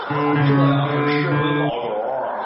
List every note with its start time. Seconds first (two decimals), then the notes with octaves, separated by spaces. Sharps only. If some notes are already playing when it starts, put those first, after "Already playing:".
0.10 D3
0.36 D3
0.40 C#3
0.85 D3
1.32 D3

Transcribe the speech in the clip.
这要是吃回爆肚。